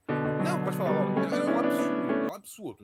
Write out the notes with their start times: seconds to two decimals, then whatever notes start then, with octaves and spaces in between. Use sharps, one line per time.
0.09 B2 D3
0.25 B2 D3
0.39 D3 F#3
0.86 G3 B3
1.16 A3 C#4
1.32 B3 D4
1.47 C#4 E4
1.63 B3 D4
1.78 B3 D4
2.09 A3 C#4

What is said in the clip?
Não, pode falar, Laura. É, é um absurdo, é um absurdo.